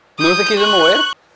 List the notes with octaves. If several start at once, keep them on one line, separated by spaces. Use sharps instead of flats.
D#6 G6
C#6 F#6